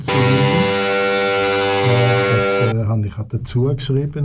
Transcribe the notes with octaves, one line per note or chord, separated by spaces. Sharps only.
G4 B4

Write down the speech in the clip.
zu lieben. Äh, das äh, habe ich auch dazu geschrieben.